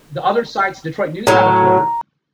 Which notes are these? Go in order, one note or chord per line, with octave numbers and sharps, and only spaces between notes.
A2 F#3 A#5